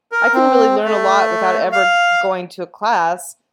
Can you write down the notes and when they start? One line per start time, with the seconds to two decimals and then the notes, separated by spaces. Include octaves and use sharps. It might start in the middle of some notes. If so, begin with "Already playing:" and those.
0.12 A#4
0.34 C4
0.84 A3
1.72 F5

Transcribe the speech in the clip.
I can really learn a lot without ever going to a class